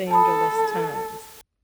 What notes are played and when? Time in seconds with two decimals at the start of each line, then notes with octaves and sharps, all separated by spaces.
0.11 A4 A5 B5 D#6